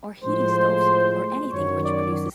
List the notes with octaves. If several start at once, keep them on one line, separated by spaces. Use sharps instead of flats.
A2 F3 G#3 C5
F#2 D#3 F#3 C#5
D5